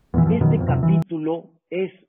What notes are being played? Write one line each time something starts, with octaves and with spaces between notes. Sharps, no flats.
E2 A#2 E3
G2 F3
F#2 B2 D#3
A1 F2
D#1 C#2 F#2 C3
E3